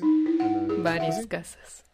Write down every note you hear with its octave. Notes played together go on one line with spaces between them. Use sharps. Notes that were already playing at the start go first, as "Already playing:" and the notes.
D#4
E4
F#5
G#4
E5
F#5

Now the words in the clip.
sí. Bueno, varias pues casas.